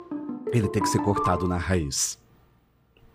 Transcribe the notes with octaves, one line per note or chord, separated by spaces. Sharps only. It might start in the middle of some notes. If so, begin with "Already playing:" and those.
Already playing: F4
D4
B3
A4
F4
D4 B5
D4 A5
A4 D6
C6